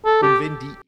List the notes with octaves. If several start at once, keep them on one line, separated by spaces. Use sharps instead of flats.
A4
G4